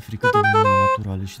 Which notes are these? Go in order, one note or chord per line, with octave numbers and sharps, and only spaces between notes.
B4
G#4
G5
A4
C5